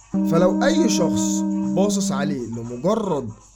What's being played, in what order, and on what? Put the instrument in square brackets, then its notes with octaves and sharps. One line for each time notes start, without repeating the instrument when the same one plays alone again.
[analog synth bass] G3 [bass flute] D#4